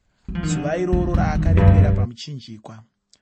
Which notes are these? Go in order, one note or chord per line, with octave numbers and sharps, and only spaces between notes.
G3
F3
D#3
D3
D#3
D#3
D#3
F2
G2
G2
G2